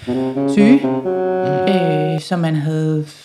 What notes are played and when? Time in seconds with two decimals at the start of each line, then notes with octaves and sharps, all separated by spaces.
0.08 B2
0.14 C3
0.36 C#3
0.59 C#3
0.83 C3
1.05 F#3